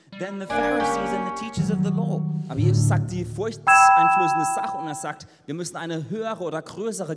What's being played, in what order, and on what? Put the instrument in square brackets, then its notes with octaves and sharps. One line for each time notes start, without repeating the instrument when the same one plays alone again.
[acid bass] G3
[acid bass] F#1 [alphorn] A#3 [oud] D4 D5 [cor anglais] G#5
[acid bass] G1 [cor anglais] C#4 [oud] G4
[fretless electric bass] D#3 F#3 G3
D1 A2 D3
[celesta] G5 B5 E6 G#6 E7